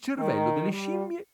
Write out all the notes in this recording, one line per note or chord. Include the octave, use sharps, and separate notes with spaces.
D#3
G3